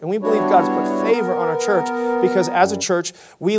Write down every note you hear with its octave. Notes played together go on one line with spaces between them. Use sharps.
G3 B3 D4 E4 F#4 C#5
B3 A#4
F#2 G3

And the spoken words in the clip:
And we believe God has put favor on our church because as a church, we